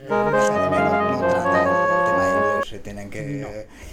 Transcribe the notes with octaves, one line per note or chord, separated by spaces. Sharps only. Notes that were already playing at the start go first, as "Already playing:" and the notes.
G#3 A#4
A#4
G#3 C5
F#2 D#5
D#5
G#3 F5
F5
F#2 D#5
F3 C5
F#2 C#5
D#5
F3 C#5
F3
F#2
G#3